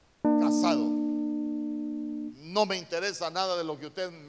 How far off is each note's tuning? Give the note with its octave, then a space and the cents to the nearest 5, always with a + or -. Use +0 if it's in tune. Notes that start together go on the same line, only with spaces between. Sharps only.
A#3 +0 D4 +35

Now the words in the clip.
casado no me interesa nada de lo que usted